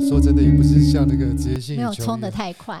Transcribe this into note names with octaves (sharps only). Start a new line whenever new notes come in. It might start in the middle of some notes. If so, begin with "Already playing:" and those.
Already playing: C#4 D4
D2
D3
D3